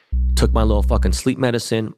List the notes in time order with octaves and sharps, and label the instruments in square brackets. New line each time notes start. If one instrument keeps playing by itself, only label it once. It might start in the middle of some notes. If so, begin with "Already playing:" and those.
[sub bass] B1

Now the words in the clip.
Took my little fucking sleep medicine.